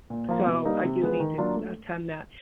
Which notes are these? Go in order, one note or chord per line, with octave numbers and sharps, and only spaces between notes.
A#2
F3 A#3
B2
G3 A#3 D#4
C3
E3 G#3 B3
D#3
F#3 A#3 D4 F4
A3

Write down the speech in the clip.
so I do need to attend that.